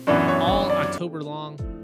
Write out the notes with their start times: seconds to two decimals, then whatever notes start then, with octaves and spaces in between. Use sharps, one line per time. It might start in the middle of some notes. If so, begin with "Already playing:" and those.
0.07 F#2 E3 B3 D4
0.28 C#5
0.48 C#5
0.70 D5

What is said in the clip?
All October long.